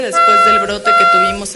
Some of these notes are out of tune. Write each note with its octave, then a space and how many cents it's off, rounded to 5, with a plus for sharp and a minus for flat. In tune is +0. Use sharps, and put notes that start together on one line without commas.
F5 -45
F5 -30